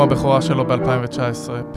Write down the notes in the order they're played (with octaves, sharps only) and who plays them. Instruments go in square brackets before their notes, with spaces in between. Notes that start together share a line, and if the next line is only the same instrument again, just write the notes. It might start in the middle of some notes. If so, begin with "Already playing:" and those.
Already playing: [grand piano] E3 [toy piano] D#4 G4 A#4
[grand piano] E3
E3
E3
[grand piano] G3 [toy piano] G4 B4 G5 C#6